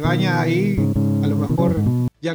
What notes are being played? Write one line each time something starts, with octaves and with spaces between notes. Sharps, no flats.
B2 D#3
G#2 C#3
G#2 C#3
B2 D#3
C#3 F#3
F#2
G#2
B2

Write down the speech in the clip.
bañas ahí, a lo mejor ya